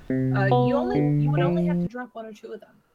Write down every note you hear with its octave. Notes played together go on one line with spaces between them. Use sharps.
C3
B3
D3
F3